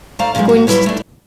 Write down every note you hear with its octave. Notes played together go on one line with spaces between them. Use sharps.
A3 C5 D5 F5 A#5
A#2 D3 E3 F3 G#3
F#4
F#3 G3 E4 B4 C#5
A3 D4